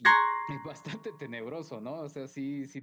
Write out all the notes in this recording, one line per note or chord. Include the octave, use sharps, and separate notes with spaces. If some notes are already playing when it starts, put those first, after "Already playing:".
A#5 C6 C#6 F#6 G#6 A#6